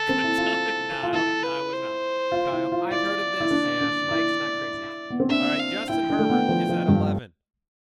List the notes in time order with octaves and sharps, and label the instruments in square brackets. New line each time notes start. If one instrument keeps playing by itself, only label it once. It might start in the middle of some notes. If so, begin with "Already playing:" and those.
Already playing: [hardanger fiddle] A4
[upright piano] C4
E4
F4
F4
[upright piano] E4 [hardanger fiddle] A4
[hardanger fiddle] B4
C5
[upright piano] F4
E4
F4
[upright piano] E4 [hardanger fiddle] D5
[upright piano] E4
D4
D4
E4
B3
C4
[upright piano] D4 [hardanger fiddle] E5
[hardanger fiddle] F5
[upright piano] E4 [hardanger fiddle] G5
[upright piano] D4
A3
B3
F3
F3
G2